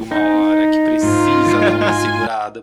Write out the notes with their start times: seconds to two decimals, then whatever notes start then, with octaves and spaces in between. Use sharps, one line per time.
0.11 D#4
1.03 G#2 F4
1.83 F4 G#5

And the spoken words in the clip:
uma hora que precisa dar uma segurada?